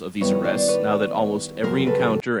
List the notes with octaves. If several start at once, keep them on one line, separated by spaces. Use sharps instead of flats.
D#3 G3 B3 E4 B4 C#5
C5 D5
B4 C#5
F2 C#3 F#3 A#4 C5
A4 B4
A4